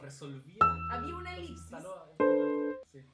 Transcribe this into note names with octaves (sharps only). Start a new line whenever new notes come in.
E2 E6
D4 A4 B4 C5